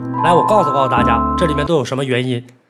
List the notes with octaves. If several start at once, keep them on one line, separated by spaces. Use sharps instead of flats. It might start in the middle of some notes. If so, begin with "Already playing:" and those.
Already playing: B2 A3 C4 E4
B5
A5 C6
C6 E6
D2 D3 A3 C4 C6 E6